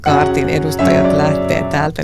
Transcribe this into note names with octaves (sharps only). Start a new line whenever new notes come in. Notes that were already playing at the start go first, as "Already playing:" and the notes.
F#2 C#3 F#3 C#4 F#5
F#2 C#3 F#3 C#4 E5
D5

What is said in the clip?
kaartin edustajat lähtee täältä,